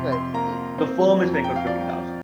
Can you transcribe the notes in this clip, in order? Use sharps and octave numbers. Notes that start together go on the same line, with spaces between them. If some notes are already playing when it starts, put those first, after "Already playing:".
Already playing: F2 C3 C6
C6
A#3 A#5
C4
F2
A#5
G5
F5
F3 D5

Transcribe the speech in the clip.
Right. The firm is paying for fifty thousand.